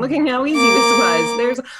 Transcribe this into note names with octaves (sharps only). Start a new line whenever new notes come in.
A#3 D6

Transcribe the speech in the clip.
Look at how easy this was. There's